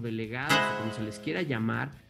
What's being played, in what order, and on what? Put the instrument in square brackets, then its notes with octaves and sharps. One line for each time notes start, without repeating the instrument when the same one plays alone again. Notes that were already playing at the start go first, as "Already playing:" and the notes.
[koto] G#3 E4 C5 D#5 E5 F#5